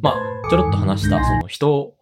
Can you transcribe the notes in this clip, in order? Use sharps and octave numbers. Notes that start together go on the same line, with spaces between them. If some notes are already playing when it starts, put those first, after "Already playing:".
A2 B4 C5 A5 C6 G#6
D#2 A4 G#5 D6 D#6 C#7
G2 D#3
C#2 G#2 D3 G6 A#6
B1 A#2 D#4 G#5 C6 A#6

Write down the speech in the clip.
まあ、ちょろっと話した、その人